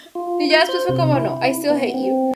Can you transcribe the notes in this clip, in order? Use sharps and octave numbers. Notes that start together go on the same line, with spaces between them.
F4
G6
C5
C3
E4
B3
C4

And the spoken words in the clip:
Y ya después fue como, no, I still hate you.